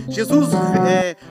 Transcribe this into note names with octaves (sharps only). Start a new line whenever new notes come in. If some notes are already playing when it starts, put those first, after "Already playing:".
Already playing: C3 A3
C4
E3 D4
F#3 A3
C3 F#3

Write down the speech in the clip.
Jesus é,